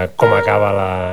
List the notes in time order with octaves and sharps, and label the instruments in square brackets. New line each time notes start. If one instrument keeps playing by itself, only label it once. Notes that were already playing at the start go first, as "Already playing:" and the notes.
[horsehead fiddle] A#4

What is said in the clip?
com acaba la,